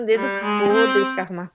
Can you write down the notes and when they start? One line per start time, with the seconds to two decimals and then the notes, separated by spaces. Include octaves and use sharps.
0.15 G3
0.44 G#3
0.72 C4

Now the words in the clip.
um dedo podre para arrumar